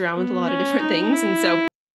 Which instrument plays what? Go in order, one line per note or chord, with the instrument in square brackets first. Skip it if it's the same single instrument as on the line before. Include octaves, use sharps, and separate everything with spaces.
[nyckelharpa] B3
C#4
D#4
E4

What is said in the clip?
around with a lot of different things. And so